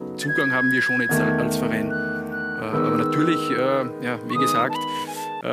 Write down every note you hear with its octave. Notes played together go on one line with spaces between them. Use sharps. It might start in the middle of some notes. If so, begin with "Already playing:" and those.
Already playing: C#3 F#3 B3 D#4 A4
A6
G#6
E2 D#3 A3
F#6
F#6
D#3 G#3 B3 D#4 E6
C#6
D#3 G#3 B3 D#4 G#4 D#6
A5
B5
G#5
A5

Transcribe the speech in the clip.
Zugang haben wir schon jetzt als Verein. aber natürlich, ja, wie gesagt,